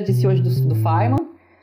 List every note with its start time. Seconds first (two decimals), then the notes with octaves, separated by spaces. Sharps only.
0.08 B2
0.24 C3
0.39 B2
0.56 C3
0.71 A2